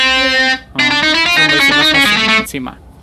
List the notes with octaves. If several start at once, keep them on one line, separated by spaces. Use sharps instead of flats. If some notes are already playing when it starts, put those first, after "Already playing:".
Already playing: C4
D4
D4
D#4
E4
F4
D#4
D#4
C#4
D4
D#4
C#4
G#3
A3
A3